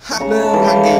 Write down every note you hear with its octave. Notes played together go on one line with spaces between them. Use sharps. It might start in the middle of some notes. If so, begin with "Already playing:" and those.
C#6
C#3 A#5
A5
E3 A3
F5 G5